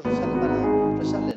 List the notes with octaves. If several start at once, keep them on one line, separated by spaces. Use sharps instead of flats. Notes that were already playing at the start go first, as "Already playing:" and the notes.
G#1 B3
G#1
F#4
G#2
G#2 G#4
D#3
G#1